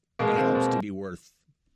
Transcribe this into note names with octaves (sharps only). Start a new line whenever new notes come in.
B2 G#3 A#3
A#3 C4
B2